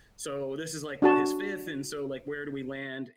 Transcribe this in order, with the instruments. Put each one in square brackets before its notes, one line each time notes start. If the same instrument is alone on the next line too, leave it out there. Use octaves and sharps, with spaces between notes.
[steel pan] D4 F#4 A5